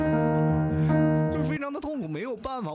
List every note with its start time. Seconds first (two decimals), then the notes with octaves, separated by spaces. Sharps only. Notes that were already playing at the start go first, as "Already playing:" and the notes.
Already playing: D#2 D#4
0.13 A#3
0.32 D#3
0.50 D#2
0.69 D#2
0.89 A#3 D#4
1.08 D#3
1.27 D#2